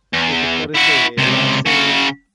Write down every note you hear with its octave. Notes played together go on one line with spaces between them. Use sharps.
E2
E4 F#4
C#2 C3
C#3 F#4